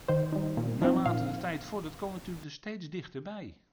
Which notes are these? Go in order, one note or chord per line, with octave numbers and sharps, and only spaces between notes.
D#3 C5
G3 D#4
A#2
F3 C4 D#4
A#2 F5